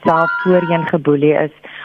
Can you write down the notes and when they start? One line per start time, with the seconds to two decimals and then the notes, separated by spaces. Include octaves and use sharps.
0.04 B5
0.16 F6
0.27 F#6
0.39 G#6
0.50 A#5